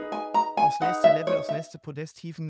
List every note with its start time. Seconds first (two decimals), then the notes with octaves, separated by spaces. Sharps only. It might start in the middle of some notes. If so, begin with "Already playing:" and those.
Already playing: D#4 G#4 B4
0.12 G#5
0.34 A#5
0.57 G#5
0.80 D#4 G#4 B4 F#5
1.04 E5
1.27 C#5
1.49 E5